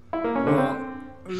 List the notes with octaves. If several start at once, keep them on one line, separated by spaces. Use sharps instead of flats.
E4
A#3
C#4
D3
C4